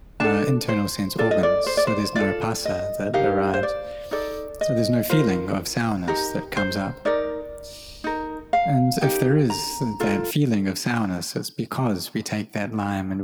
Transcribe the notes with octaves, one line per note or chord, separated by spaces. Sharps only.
D4 A4 A5
C5
F4 A4 D5
D#5
D5
C5
D5
C5
F4 A4 D5
D#5
D#4 G4 A#4 F5
C5
D5
D#4 A4 D5
D#5
F4 A#4 C5
D#4 G4 A#4
C5
D#4 A#4 D5
D#4 A#4
F5
D#4 G4 A#4 G5
A#5
F4 A4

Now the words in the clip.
uh, internal sense organs. So there's no phassa that arrives. So there's no feeling of sourness that comes up. And if there is that feeling of sourness, it's because we take that lime and